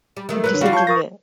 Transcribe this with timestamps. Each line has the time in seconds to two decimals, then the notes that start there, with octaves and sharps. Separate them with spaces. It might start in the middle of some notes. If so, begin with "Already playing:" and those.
0.17 G3
0.29 D#3 A3
0.44 F#2 F#3 A#4 B4 F#6
0.61 E3 G3 F4 F#4 D5 F5
0.73 C#5 A5 C#6 G6
0.87 A#4 C#6 D#6 A6 A#6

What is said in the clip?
Und diese mhm. Dinge.